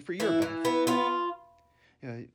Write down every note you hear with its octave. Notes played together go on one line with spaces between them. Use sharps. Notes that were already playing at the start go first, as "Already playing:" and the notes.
E3 E4
E3
B3
B3 F4